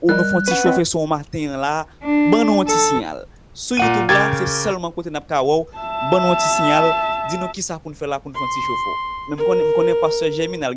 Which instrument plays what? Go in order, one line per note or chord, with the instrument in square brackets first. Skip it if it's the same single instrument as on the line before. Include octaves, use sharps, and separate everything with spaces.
[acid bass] G3 [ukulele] A#4 D#5 [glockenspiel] F#6
[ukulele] C#4 [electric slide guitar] B4 F#5
[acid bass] C4 [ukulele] F4 C#5 D#5
[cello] D4
A4
[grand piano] A#2 F#5 D#7
C#3 A#4 G5 D6 G#6 A6
[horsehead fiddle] E5 A5
[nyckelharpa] C6
A#4